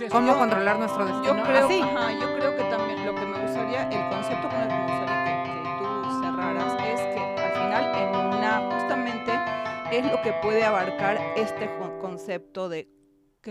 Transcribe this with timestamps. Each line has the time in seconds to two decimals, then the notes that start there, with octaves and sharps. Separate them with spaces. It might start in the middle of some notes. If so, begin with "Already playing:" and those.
Already playing: G4
0.11 E3
0.30 E4
0.48 G3
0.67 G3
0.88 C4
1.06 C4
1.25 E4
1.44 G3
1.63 G3
1.83 G3
2.01 D4
2.20 D4
2.40 D4
2.59 G3
2.79 D4
2.97 G3
3.16 A4
3.35 C3
3.55 F3
3.73 C3
3.93 F3
4.11 A3
4.30 F3
4.50 C3
4.70 F3
4.88 F3
5.07 F4
5.26 F3
5.45 F3
5.65 F3
5.84 C4
6.03 C4
6.22 C4
6.41 G3
6.60 B3
6.78 G3
6.98 G3
7.17 G3
7.37 E4
7.55 B3
7.75 E4
7.93 G3
8.13 B3
8.32 B3
8.51 G3
8.70 F4
8.89 F4
9.08 A4
9.28 F4
9.47 A3
9.65 A4
9.85 E3
10.04 A3
10.23 E3
10.42 E3
10.61 A4
10.80 D4
10.99 E3
11.19 E3
11.37 G4
11.57 E3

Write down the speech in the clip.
eso. ¿Cómo Yo- controlar nuestro Yo destino? creo, Así. ajá, yo creo que también lo que me gustaría, el concepto con el que me gustaría que, que tú cerraras es que al final emuná justamente es lo que puede abarcar este concepto de qué